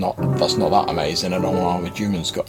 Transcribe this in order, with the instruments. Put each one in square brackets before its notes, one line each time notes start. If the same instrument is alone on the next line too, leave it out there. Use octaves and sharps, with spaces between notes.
[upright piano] F2 C3 E3 G3
F#4
F#4
G4
G4
G#4
F#2 D#3 G3 A4
A4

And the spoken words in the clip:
not that's not that amazing. An armored human's got